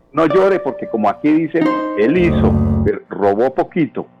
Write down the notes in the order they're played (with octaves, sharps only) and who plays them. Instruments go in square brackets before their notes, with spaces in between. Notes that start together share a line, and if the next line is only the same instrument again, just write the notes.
[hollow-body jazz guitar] D5
D#4 C5
[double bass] F#1 D2